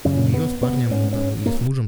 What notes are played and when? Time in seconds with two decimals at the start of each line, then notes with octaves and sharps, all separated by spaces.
0.05 F#2 C#3 C#4
0.34 B3
0.63 B3
0.91 G#2 C#4
1.13 C#4
1.46 A#3